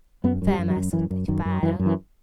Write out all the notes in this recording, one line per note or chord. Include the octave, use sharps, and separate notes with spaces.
F#2 B3
F#2
G3
F#2
F#3
F#2
F#2 E3
F#2
F#2 D#3
F#2
F#2 E3
F#2
E3